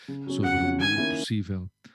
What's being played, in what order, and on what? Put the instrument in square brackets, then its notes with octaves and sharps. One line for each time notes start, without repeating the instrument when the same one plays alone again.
[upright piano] C#3
F#3 C#4
[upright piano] C#3 [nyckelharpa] F#5
[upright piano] F#3 C#4
[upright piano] D#3 [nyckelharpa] G#5
[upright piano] A#3 C#4 E4